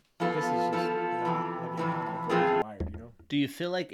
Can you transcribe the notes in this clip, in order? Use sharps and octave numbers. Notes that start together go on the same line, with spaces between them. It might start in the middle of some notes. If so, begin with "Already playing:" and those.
F3 B3 F4 A4
F3 B3 F4 A4
F2 C3 E3
F2 C3 E3
F3 A3 C4 F4 G#4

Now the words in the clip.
this is just not again how my brain's wired you know Do you feel like